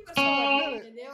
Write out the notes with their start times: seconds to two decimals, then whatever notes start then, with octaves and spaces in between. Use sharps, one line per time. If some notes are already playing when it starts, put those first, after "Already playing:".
0.17 C#4